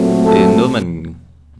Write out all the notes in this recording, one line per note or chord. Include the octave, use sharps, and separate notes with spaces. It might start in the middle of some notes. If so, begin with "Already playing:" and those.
Already playing: A#2 F#3 A3 C4
A4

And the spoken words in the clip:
Øh, noget man,